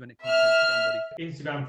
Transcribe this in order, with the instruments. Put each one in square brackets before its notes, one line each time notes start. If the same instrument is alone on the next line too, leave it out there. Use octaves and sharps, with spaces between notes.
[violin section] E5 F6